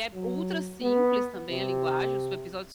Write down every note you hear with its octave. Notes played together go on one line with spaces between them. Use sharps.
F#3
B3
C3